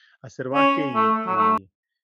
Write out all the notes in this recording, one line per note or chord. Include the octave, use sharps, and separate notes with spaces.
C#4
A3
F#3
A3